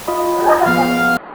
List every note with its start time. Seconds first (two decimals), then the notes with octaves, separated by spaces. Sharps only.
0.07 F4 D#5 B5
0.66 F3 B3 G#4 F5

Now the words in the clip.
لا شك فيه.